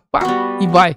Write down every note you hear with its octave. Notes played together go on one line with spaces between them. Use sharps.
G3 B3 F#4